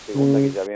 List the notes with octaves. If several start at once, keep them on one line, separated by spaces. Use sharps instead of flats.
C#3